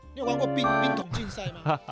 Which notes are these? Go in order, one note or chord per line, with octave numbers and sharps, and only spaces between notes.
C#3 F4 D5
A3 G5 D6